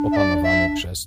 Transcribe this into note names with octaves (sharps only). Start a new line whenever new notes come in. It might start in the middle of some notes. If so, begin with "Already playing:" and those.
Already playing: D4
E5
D5
E5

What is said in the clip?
opanowany przez